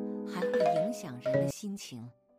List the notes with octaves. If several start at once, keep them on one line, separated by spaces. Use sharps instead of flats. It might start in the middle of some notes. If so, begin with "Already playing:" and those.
Already playing: G#3 B3 D#4
B4
B4
D#5
F5
D#5
D#5
C#3 C#5